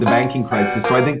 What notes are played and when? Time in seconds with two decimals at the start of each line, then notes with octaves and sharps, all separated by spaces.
0.06 C#4 F4
0.52 B2 G3 F#5
0.84 F3 A#3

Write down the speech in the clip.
the banking crisis. So I think